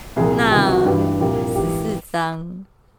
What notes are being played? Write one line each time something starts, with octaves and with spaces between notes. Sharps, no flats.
C2 A#2 F3 G#4
C#2 C3 D#3 G4
F#4
G2 E3 G4
C2 A#2 F3 G4
G#2 E3 G4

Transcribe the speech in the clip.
那。十四章